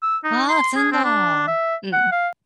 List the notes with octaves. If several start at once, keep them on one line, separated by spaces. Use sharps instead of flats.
E6
D#4
C6
G#4
C4
D4
E5
F#5
F5